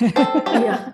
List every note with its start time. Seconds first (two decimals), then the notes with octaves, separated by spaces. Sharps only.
0.16 C4 A4 C5
0.46 F3 G4 B4